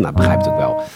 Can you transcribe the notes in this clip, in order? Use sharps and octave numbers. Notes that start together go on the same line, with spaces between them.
F#2 B2 G3 D#4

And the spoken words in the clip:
Nou, begrijpt het ook wel.